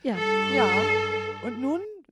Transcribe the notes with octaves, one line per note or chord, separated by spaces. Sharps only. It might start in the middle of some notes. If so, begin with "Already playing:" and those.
G2 A4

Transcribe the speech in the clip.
Ja, Ja, und nun,